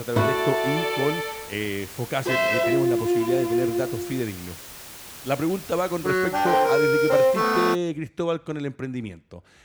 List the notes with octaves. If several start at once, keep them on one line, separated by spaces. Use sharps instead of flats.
E4 F#4 A4 D5
C5 E5
F4
F#3
D4 G5
D3 C5 G5
A#4
C4
A3 B3